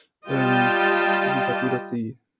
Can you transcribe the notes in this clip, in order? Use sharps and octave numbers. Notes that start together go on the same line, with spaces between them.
G3 F4 D#5 G5 A5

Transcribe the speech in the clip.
ähm, ist es halt so, dass die,